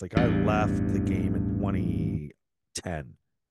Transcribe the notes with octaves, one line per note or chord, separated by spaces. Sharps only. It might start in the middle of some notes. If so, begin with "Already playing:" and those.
A1 E2 G2